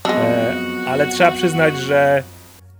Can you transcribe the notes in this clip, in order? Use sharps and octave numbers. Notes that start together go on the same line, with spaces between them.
F2 F#3 G#3 B3 D4 F#4 D#5 E6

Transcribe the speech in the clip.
ale trzeba przyznać, że